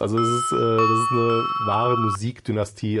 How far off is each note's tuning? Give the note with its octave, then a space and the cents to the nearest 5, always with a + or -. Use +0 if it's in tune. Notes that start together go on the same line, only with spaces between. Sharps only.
E6 -20
C#6 +25
E6 +5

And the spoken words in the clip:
Also es ist, äh, das ist eine wahre Musikdynastie.